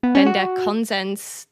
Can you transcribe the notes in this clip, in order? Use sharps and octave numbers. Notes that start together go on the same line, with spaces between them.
B3
C#4
F#4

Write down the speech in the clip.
wenn der Konsens